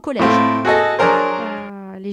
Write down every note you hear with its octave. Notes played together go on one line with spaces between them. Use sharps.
A2 A3 C4 F4
F#4 G#4 A4 D#5
F#3 D4 G#4 A#4 C5